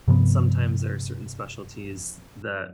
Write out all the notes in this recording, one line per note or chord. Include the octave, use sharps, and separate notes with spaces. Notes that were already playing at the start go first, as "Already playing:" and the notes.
G2 C3 F3 B3